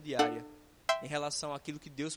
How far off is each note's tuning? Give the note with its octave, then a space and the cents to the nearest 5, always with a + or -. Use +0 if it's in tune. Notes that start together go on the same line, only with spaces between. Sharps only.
D4 +35 A4 +10 F#5 +0
E5 +0 G5 +0 C6 -15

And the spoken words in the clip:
diária em relação àquilo que Deus